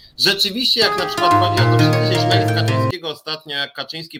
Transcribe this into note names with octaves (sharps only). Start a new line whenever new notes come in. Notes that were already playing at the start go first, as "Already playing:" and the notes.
G#4
G4
F4
G#2
A#2
D#3
C#5
A#3
A2
G5
C3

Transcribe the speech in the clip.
Rzeczywiście, jak na przykład chodzi o to, wszyscy się śmiali z Kaczyńskiego ostatnio, jak Kaczyński